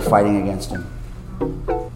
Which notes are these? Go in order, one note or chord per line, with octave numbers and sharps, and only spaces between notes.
D#3 G3 A#3 A4
B3 F#6
D#3 E3 C#4 D#4 F#4
E4 F4 A4 B4 F#5 A5